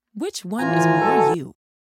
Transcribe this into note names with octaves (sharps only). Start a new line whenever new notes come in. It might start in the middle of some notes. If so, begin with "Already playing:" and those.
A2 E3 F4 G#5 A#5
G#3 F#4 A4